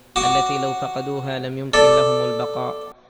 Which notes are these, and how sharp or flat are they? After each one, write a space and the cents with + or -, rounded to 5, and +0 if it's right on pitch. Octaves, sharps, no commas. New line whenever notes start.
F#4 +0 D6 +0
A4 +0 D5 +0